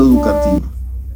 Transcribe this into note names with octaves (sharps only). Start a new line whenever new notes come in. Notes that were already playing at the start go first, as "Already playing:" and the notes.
D4